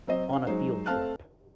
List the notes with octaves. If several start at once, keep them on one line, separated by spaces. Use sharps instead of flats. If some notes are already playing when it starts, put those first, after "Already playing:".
F#3 C4 C5 D#5
C#4 F5
F#3 G#3 D#4 C5
A3 C4 F5 A5 F6 F#6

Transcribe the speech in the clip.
on a field trip.